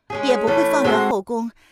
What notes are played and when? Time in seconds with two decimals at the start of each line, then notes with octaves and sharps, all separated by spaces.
0.10 G#3 C#4 G#4
0.47 E3 A3 C#4
0.84 G#3 C4 F#4 A4